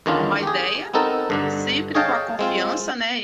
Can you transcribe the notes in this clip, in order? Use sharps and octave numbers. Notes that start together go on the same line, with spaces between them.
E2 D3 D#3 C#4 D4 F4
G4 G#4
B3 C4 D#4 A4 A#4
G2 D3 D4
G#4 C#5 D#5 F5 G5 A5
G#3 C4 F4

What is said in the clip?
Uma ideia, sempre com a confiança, né?